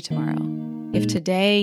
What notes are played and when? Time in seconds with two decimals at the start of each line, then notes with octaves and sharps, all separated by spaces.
0.10 D#3 A#3 D#4
0.94 A#2 G#3 D#4